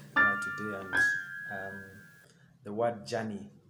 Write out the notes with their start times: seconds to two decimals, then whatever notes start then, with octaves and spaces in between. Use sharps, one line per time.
0.16 D6 F6 A6
0.93 G6 G#6